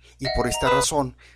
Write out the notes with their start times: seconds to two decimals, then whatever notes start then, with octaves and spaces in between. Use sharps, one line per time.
0.25 D#5 E5 F#5
0.52 A#5 F7
0.65 B4 D#6 E7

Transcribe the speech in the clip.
y por esta razón